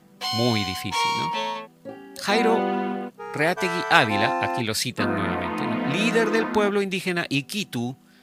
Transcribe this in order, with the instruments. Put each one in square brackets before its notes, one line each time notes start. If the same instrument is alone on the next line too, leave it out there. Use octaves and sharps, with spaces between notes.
[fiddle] F#5 C6
[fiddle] A#4 C#6 [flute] A#5
[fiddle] A3 C#5
[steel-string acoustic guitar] C#4 G4
[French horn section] G3 [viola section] B3 F4 [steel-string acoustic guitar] F#4
[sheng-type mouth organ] G#4 A#4
A4 E5 F#5 B5 D6 G6
C4 F4 A5
[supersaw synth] F3 A3 B3 D#4 F4